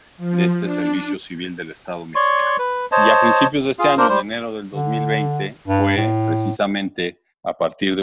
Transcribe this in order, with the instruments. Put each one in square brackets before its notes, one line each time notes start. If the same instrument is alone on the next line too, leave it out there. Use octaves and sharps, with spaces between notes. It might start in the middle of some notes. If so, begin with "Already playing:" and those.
[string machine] F3
D4
[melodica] C#5 D5 C6 C#6
B4
C5 C#5 D#5 A5
F4 G#4 F5
A#3 D4 A#4 C5
G3 C5
[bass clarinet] D3
G2
A2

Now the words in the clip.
de este servicio civil del Estado mexicano. Y a principios de este año, en enero del 2020, fue precisamente a partir de